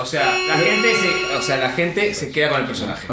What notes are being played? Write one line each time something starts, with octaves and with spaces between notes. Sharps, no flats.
F#4 F6